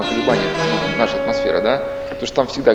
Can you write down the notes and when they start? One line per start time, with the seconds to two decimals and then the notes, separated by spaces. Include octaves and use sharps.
0.02 D4 F4
0.29 D#3 G4
0.54 D#3 E4
0.81 C#4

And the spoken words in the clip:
о колебаниях ну, нашей атмосферы, да, потому что там всегда